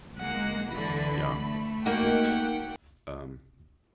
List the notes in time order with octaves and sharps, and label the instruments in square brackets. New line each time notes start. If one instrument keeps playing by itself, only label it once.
[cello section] G#3 A#3 [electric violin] F#5
[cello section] D3 E3 [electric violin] B5
[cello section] A3
[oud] A#3 D#4 F#4 [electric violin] F#5 G5